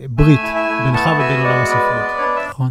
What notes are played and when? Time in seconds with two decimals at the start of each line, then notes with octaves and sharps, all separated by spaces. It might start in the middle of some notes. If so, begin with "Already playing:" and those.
0.17 A3 E5 G#5
0.43 E4
0.55 E5 G#5
0.69 A3
0.94 B3 F#5 A5
1.19 F#4 E5 G#5
1.44 G#3 D5 F#5
1.69 B3 B4 D5
1.95 B3
2.18 D4 C#5
2.26 D5
2.36 E5